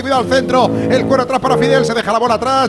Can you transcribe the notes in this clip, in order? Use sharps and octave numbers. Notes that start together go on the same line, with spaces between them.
F2
A1
D#2